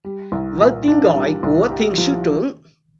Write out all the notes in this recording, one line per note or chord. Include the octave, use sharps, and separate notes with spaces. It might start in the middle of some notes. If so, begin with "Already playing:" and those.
G3
C2
A#2
D4
G3
C2
G4
F3